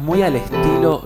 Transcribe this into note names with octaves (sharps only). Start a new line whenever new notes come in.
G3 B4
E2 C3 A4 B4